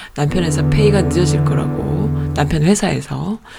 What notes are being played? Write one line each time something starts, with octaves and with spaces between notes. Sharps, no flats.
E2 D3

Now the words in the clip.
남편에서 pay가 늦어질 거라고 남편 회사에서